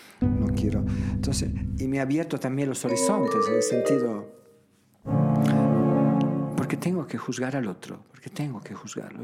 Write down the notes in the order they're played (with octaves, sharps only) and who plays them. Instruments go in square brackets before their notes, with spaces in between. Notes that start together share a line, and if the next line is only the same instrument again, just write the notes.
[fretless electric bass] D1 C2 G2 B3
[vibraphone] C4 A#4 C#5 B5
A4 A#4 D6
D#4 A4 B4 C#5
G4 A#4 C5 D5 D#5
D#4 A#4
[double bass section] A#2 D3 F3 A3 C#4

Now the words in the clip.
no quiero. Entonces, y me ha abierto también los horizontes, en el sentido, porque tengo que juzgar al otro, porque tengo que juzgarlo.